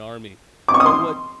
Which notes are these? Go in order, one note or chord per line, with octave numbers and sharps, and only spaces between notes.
D6
C#6
D#6
C6